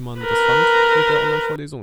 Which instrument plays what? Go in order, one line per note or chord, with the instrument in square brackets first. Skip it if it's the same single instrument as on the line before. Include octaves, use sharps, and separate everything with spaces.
[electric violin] A#4 B4